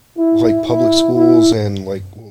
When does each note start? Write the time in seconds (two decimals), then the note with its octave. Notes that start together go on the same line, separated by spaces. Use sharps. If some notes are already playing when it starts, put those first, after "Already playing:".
0.18 E4
0.67 E4
1.15 E4